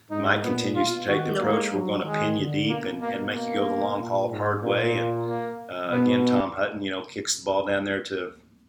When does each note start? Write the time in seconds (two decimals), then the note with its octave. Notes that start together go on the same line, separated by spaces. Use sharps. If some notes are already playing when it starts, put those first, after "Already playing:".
0.11 G#2 D#4
0.43 A#2 B3
0.76 B2 F4
1.08 D#3 F#4
1.40 G#3 A#3
1.73 F#3
2.04 D#3 G#3
2.37 D3
2.68 B2 A#3
3.02 A#3
3.33 A#3
3.97 A#2
4.29 G#2
4.62 A#2
5.26 A#3
5.91 B2 B3